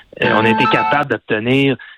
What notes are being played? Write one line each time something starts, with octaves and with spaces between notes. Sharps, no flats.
A3 C5 A5 G6
A5 E6
F#5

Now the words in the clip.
euh, on a été capable d'obtenir